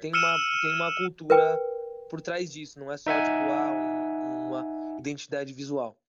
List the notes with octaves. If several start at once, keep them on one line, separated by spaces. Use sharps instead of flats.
E6 F6 C#7 D#7 E7
A#4 B4 G5
D#4 E5 F#5 G#5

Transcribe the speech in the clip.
tem uma tem uma cultura por trás disso, não é só tipo ah, um- uma identidade visual.